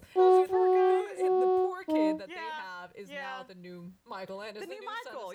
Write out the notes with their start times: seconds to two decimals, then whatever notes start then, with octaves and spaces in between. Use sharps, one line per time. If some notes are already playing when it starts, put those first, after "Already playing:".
0.17 F#4
0.51 F#4
1.19 F#4
1.88 D#4